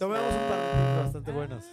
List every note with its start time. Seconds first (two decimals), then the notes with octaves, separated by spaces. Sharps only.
0.14 C#3
0.30 A#3
0.72 C3 D#4
1.06 A1